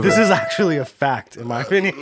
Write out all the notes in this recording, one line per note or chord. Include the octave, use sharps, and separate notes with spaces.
E5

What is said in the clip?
This is actually a fact, in my opinion.